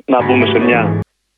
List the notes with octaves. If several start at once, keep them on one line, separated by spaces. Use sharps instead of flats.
G#2 D3 F#4 G#5 A#5 B5
A3 E4 F#4 G4 B4
B3 D#4 E4 A4 C#5
G#2 E3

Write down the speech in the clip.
να μπούμε σε μια ε,